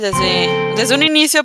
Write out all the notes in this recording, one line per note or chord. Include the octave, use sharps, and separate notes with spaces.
C#3 F3 B3 C4 A4 G5 C6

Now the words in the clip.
desde, desde un inicio,